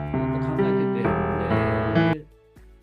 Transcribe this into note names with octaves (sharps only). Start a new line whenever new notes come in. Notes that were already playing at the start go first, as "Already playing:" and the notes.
Already playing: D2
C3
G3
E1
A2
E3